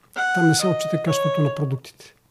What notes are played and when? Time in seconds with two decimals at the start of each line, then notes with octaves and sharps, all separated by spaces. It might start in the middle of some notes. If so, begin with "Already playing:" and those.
0.16 F#5
0.61 D#5
1.06 C#5